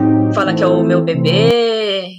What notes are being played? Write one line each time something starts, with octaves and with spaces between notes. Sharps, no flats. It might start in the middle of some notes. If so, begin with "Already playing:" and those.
Already playing: A2 F#3 C4 D#4 G4
E3 A3 C4 E4 A4
C3 E3 A3 C4 E4